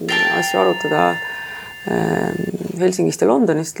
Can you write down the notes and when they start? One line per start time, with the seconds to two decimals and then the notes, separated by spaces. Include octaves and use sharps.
0.09 A#4 G5 A5 A6 C7 F7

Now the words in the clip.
asju arutada Helsingist ja Londonist.